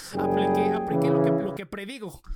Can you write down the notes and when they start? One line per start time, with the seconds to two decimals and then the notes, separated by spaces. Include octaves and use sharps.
0.13 F#1 F#2 G3 G#4 G5
0.90 C#3 E3